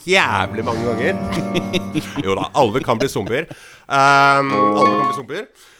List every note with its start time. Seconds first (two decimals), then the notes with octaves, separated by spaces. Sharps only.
0.21 G2 A#2 F#3 G3
4.07 A#4
4.50 G#2 A3 C#6
4.81 F4 C#6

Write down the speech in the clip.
jævlig mange ganger. jo da, alver kan bli zombier. Um, alver kan bli zombier.